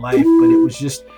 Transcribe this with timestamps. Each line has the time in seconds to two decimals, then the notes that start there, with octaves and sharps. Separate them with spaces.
0.12 G4
0.18 C#4
0.23 E4